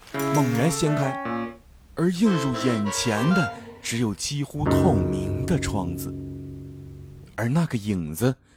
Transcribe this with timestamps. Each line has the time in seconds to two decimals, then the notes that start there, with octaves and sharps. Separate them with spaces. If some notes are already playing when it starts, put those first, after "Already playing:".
0.14 C#3 E4
0.52 A#3
0.69 A4
0.86 A3 D4
1.03 C#4 G5
1.25 A#2
2.26 E4 A4 C5
2.54 D#3 C4 E4
2.86 A#4 C#5 B5
3.17 G4 C5
3.30 F5
4.66 C#2 F#2 D#4